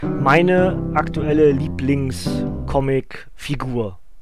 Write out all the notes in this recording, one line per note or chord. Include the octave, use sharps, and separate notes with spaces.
D3 D#3 F3 F#3
C2 G2 C3 E3
F#1 B1 D#3
F2
D#2 D3 G3 B3
C2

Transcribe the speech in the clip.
meine aktuelle Lieblingscomic-Figur.